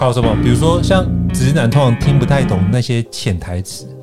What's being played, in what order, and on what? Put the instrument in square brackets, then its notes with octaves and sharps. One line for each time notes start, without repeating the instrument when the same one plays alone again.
[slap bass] A#1 F2 B2 D4
F#3
C#3
G1 F3
F3 G#3